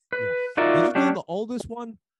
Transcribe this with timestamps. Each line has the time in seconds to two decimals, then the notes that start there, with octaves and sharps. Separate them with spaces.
0.13 B4
0.57 D#4 F4 F#4 A#4 D5 E5
0.95 F#3 C#4 D4 G4